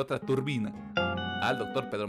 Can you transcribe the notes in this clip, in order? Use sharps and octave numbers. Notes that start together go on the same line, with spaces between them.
G#3
D#2 A2 C#3
F#2 B2 F3 G3 C#4 D4 F5 G#5
F#5
B3
A#4